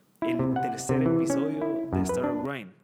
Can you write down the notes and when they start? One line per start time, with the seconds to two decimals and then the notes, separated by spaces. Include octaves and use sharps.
0.22 E4
0.39 C3
0.56 F#5
0.89 C3
1.06 E3
1.30 C#4
1.61 E4
1.93 F#2
2.09 B4
2.24 D4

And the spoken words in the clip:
el tercer episodio de Startup Grind.